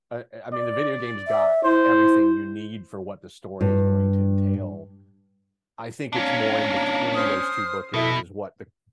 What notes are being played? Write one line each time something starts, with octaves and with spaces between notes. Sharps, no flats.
D5
E5
E4 C5
G2
C#4 D4 F5 A#5
C5 D#6 F6
B2 E4 A4 E5